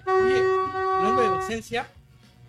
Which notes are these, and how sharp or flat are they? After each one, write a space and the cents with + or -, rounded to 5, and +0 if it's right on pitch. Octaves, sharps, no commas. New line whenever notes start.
F#4 +35
F#4 +40